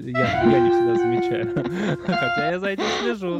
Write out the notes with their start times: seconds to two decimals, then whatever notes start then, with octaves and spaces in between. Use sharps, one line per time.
0.15 E5
0.23 F5
0.33 E4 F#5
0.41 F4 G5
0.70 G5
0.99 F#5
2.12 F5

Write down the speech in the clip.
я, я не всегда замечаю. Хотя я за этим слежу.